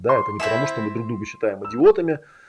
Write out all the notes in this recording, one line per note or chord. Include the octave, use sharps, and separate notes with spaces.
C6
C4 E4 G#4 E5
E6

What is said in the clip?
Да, это не потому, что мы друг друга считаем идиотами